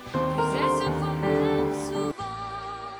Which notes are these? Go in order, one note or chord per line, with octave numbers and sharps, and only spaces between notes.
D#2 C4 C5
A#4 A#5
D3 G3
C5 C6
D#2
D3 G3
D2
D3 G3